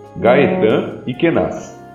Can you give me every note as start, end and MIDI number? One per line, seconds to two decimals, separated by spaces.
0.22 0.69 54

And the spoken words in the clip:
Gaetã e Kenaz.